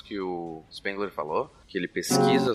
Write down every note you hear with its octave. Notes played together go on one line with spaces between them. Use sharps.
C#3 F#3 A#3 C4 C#4 G4